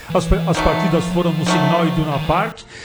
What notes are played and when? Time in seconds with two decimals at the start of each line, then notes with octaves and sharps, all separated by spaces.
0.10 E3
0.32 E3
0.55 D#3 E3 F#3 A3
0.85 F3
1.11 F#3
1.15 F3
1.46 D#3 F#3 A3
1.98 D3
2.12 D#3
2.25 E3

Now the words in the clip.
As, as partidas foram no Signal Iduna Park